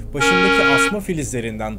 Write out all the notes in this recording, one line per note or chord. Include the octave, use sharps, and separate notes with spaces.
C#4 A#4